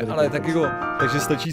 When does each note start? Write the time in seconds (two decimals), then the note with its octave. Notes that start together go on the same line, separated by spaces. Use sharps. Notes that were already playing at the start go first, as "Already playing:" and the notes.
Already playing: A#3
0.09 D#4
0.27 F3
0.45 F3
0.63 F3 D#6 G6
0.81 D#4 D6 F6
0.99 A#2 D#6 G6
1.19 G3